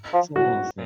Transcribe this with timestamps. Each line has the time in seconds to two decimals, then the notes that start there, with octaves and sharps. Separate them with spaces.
0.13 F3
0.36 F#4